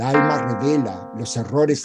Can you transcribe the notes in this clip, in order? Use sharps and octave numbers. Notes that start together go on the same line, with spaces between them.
A#3 C4